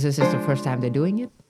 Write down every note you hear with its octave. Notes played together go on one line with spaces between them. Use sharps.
F3 G#3 D4 C5